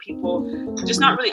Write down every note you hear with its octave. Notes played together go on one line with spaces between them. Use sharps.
C4 D#4
A#3 C#4
D#4
A#3 C#4
C4 D#4
A3 C4
C4
F#3 A#3
D#3 F#3